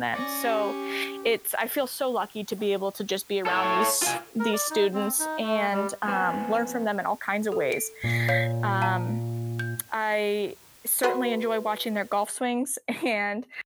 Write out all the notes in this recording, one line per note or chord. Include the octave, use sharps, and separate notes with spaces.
C#4 D5 A#6
G4
A4 C#5
F4 G#5
A#4
D5
D#4
C4
D#4
A3
G3
F2 A#2 B3 C5 G#5 C6
A4
D7
A#2
C#5 F5 G6
F5 A5 A#5
G6
F#4 B4 C5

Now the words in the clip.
then. So it's I feel so lucky to be able to just be around these these students and um, learn from them in all kinds of ways. Um, I certainly enjoy watching their golf swings and